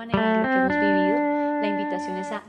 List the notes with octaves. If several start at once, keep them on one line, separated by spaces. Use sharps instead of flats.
G3
A3
C4
D4